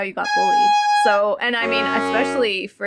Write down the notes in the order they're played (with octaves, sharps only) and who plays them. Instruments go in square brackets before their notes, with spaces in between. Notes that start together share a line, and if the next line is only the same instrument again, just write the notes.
[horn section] G#5
F#2 C#4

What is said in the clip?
you got bullied. So, and I mean, especially for